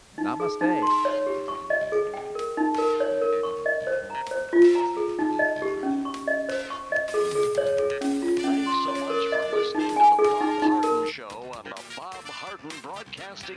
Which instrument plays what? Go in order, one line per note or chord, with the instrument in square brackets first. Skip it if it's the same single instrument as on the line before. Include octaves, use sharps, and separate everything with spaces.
[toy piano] D#4
G#4
D#4
C6
C#5
G4
C#6
D#5
G#4
G5
A#4
D#4
A#4
C#5
A#4
C#6
D#5
C5
A#5
C5
F4
A#5
G#4
D#4
D#5
G4
C#4
C#6
D#5
C5
C#6
D#5
G#4
G#4
C#5
G#4
C#4
F4
C#4
C6
C#5
A#4
D#5
G#4
D#4
G#5
G#4
D#4
D#4
A#4